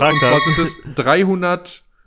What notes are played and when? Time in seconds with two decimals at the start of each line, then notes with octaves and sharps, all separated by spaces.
0.05 C#6
0.10 B6
0.15 A#6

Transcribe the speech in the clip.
Und zwar hast. sind es 300,